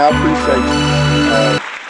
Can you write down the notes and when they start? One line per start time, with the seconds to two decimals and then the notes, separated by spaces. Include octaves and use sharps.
0.09 D2 D3 B3 D4 F#6
0.40 E6
0.71 F#6
1.33 E6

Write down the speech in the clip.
I appreciate you. Uh,